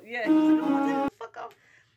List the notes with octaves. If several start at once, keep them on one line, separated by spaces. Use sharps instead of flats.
D#4
C#4